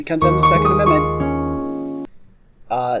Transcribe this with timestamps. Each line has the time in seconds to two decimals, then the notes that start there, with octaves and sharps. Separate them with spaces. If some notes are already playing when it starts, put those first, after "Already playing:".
0.21 D#2 C#6
0.43 C#6
0.54 G#3
0.65 D#6
0.86 F4 C#6
1.20 C#4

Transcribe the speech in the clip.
it comes down to the Second Amendment, uh,